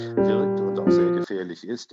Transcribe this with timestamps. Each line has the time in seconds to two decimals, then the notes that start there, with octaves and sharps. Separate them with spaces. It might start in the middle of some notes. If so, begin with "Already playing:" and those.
Already playing: A#2
0.17 G3
0.87 F3